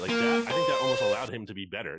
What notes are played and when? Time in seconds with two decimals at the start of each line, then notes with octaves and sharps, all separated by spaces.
0.09 A#3
0.51 C5